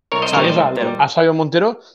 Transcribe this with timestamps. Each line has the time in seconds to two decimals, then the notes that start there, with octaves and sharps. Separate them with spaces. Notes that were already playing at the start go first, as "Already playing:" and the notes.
0.12 C2 A#4 C#5
0.22 C5 D#5
0.33 A#2 G3 A#4 C#5
0.44 C5 D#5
0.55 C2
0.76 A#2 G3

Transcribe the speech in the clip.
Sabio tienes Montero. a Sabio Montero,